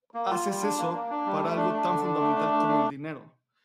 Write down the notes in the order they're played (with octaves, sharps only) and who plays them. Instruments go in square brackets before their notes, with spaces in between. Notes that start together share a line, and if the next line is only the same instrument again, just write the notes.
[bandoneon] A#3
F4
G3
D4
A#3
A#3
D4
G3
A3
D4
D4
D3
D4
A3
D4
A3
D4